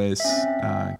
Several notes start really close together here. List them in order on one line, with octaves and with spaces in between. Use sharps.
E5 C#4 C4